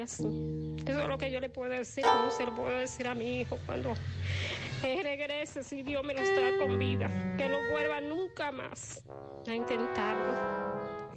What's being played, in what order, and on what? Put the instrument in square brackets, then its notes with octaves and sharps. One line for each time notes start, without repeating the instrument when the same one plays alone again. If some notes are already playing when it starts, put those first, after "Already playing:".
[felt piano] D#2
[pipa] A#3 B3 G4 A4
[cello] G4
G2
F#3
A#4
[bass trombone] C#2
[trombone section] C2 C4 E4 [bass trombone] B3 [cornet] F#4
[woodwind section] G#2 G3 G#3 [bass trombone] E3
[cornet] G#4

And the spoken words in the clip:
así. Eso es lo que yo le puedo decir, como se lo puedo decir a mi hijo cuando él regrese, si Dios me lo está con vida. Que no vuelva nunca más a intentarlo. ¿El